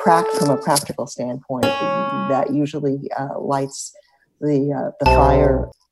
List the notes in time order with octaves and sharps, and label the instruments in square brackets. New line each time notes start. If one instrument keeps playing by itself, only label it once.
[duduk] A4
[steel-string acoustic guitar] C#4
[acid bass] B1 [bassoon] C3 [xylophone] A5